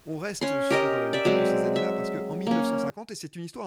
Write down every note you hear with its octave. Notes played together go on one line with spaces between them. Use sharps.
C#4 C6
G4 A#4 D#5
D5 E5
F#3 G#3 C4
E5
A#3 C#4